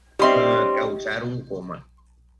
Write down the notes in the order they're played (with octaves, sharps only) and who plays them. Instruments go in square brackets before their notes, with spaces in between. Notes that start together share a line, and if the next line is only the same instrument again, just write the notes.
[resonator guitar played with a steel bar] G3 C4 [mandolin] C#4 C6 [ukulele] D#4 D#5 E5 [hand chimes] G4